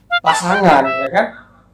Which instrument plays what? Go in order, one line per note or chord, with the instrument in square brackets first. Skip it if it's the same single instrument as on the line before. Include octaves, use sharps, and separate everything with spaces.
[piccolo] F5
B5
A5
F5
G5
F5
E5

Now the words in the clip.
pasangan ya kan?